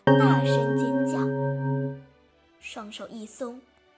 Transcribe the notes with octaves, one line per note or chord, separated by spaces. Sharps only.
C#3 C4 G#4 C#5 A#5 G6